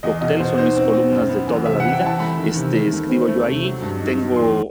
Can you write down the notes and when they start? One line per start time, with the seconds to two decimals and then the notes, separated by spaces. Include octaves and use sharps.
0.03 E2 D#5
0.21 B2 D#5
0.39 B2 C5
0.58 D#4 C5
0.76 C4
0.93 C4
1.12 F#2
1.29 B3
1.47 E3
1.65 C3 E5
1.80 E3 F#5
1.93 G5
2.01 E3 A5
2.20 A3 B5
2.37 D#3
2.56 C3
2.73 D#3
2.93 A3
3.09 C4
3.28 A3
3.45 C3
3.64 F#3
3.82 G2
4.00 D#4
4.18 D#4
4.36 E2 C6